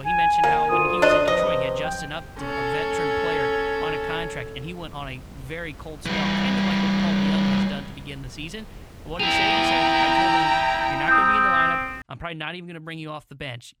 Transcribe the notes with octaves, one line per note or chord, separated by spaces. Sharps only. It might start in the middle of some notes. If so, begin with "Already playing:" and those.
G#5
A#3
D2 F4 D#6
D4 D#5
C3 E3 F3 D#5
G5
C#4 A4
E3 G3
E4 G#4 G5 A#5 F7
C4 D#6 G6